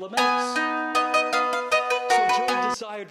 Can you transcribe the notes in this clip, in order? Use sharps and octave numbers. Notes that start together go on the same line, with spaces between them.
B3 G#5
D#4
B3 D#5
D#5
B3 F5
F5
B3 D#5
B4
F#4 A#4
B4
B3 G#5